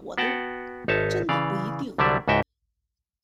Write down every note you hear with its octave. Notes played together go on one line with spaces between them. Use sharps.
B3 F#4 F#5 G5 A5
G#1 D#4 C#5 E5 A5
C#3 E3 D5 F5
C2 D3 F#3 G3 D5 E5
C#2 G#2 F#4 E5 G5